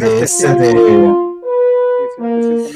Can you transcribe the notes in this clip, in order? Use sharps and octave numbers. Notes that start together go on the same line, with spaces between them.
F4
B4
A#3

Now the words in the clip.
de ese de especial.